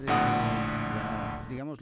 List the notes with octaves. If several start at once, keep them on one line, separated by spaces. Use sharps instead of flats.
A#1 A2 D3 F#5 D#6